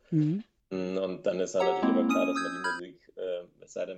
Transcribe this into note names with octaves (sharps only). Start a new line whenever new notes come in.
G4 C#5 F#5 A#5 E6
G#3 A#3 C4 E4
C#4 D#6 D#7
D#6 E6 G6 G#6
B5 F6 G6 G#6